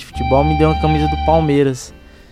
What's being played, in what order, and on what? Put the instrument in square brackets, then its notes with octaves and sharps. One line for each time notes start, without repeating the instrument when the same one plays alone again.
[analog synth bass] D2 [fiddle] G5